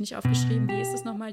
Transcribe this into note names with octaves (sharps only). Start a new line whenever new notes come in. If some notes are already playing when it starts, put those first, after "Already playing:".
B2
G4